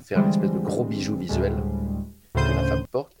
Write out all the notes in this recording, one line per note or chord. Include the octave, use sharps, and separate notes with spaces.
D3 E3 G3 G#3 C4
D2 A2 G3 G#3
D2 A2 C#3 C5 G6 D#7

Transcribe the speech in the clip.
faire une espèce de gros bijou visuel que la femme porte